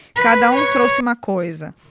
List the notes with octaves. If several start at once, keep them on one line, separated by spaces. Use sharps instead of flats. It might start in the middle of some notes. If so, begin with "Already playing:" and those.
B4
C#5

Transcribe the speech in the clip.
cada um trouxe uma coisa.